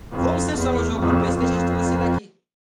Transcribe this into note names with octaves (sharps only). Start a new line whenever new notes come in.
F2
E2
F2
F2